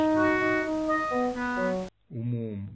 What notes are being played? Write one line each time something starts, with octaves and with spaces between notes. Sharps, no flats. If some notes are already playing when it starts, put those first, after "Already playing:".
Already playing: D#4
F#4
D#4
D#4
D#5
B3
B3
F#3